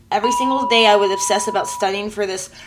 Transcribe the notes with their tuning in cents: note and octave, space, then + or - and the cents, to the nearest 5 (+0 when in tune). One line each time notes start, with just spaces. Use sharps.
B5 -15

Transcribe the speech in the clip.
Every single day I would obsess about studying for this